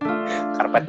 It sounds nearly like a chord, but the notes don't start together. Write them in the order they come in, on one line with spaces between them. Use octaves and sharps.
D4 A3 F4